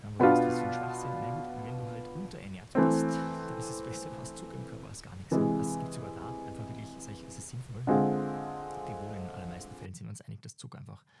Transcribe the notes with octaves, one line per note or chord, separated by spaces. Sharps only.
B2 B3 D4 F4
E3 A3 C4
C3 E3 G#3
D3 G#3 C4 F4